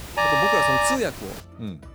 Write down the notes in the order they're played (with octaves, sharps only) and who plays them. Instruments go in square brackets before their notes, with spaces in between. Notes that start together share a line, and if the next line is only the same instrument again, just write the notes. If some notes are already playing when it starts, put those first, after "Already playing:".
[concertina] D5 G#5 A#5